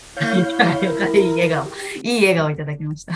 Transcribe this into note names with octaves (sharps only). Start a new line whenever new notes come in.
E4 C#5 F5 G6
A#4
G4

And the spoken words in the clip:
はいよかったいい笑顔。いい笑顔いただきました。